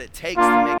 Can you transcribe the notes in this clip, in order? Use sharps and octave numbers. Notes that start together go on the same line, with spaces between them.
A#3 D4 F4